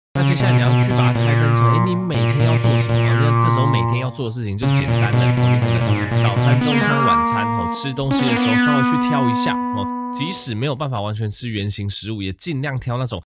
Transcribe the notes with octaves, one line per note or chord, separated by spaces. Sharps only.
C#3
B2
B2
B2
A#2
A#2
A#2
A#2
A#2
C#3
A#2
B2
B2
A#2
A#2
G#2
A#2
B2
B3
A#3
G#3
A#3
C#4
B3
A#3
B3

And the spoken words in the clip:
那接下来你要去把它拆分成，哎，你每天要做什么？啊，这这时候每天要做的事情就简单了哦。你可能早餐、中餐、晚餐哦，吃东西的时候稍微去挑一下哦。即使没有办法完全吃原型食物，也尽量挑那种